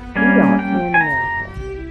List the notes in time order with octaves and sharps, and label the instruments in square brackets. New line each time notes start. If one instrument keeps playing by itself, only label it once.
[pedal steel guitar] G3 A#3 C#4 G#5
G5
G#5
A#5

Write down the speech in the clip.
we are in America.